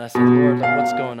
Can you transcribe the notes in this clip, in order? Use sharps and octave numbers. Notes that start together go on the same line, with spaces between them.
B2
F5